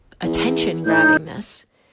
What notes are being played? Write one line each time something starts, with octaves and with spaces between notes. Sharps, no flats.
E2
A2 D#4 G6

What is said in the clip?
attention grabbing this.